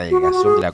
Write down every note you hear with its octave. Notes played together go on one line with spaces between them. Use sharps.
F#4
F#4
F#4
G#4